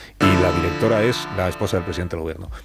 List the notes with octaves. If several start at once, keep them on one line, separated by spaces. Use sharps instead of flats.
D3 F3 E4 E6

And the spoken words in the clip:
y la directora es la esposa del presidente del Gobierno.